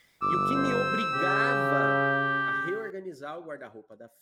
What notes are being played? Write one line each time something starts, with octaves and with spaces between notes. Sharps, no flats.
G1 D6 E6
C5
C#3 G4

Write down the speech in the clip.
E o que me obrigava a reorganizar o guarda-roupa